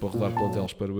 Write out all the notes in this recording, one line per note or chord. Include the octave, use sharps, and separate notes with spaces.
A#2
A5
F#3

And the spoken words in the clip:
para rodar plantel, espero